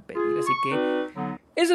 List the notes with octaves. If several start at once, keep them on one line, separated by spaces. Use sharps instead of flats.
F4 G#4
C#6
C4 D#4 F#4 B4 D5
D3 F#3 B3 D#4